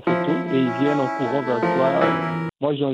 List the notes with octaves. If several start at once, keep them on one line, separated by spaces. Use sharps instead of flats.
F3 E4
E4
E4
C#4
C#4
E4
A3
A3
F3 A#4
E4
E3 A#4
A#4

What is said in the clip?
photo et ils viennent en courant vers toi. Moi,